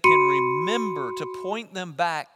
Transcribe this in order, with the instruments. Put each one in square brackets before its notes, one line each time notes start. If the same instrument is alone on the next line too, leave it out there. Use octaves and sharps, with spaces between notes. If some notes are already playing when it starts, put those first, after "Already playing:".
[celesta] F#4 B5 C6 C#7 D#7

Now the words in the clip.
can remember to point them back